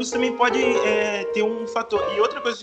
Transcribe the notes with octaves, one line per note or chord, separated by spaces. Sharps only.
G#4 A#4
G4 A4
A#4 C5
B4 C#5
A#4 C5
C#5
C5 D5